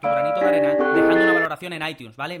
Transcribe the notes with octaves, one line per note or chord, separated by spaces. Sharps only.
A3 D5 F5 B5 E6 D7
D4 D#4 G4 D5 A#6 B6
C4 G4 A4 G5 C#6 F#6
E4 G#4 A4 C5 D#5
A6 C7